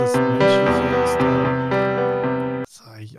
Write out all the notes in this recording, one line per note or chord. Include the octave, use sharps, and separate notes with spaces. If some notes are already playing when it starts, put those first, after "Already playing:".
Already playing: B3
C3
G3
E2
B3
C3
C3
G3
B3
C3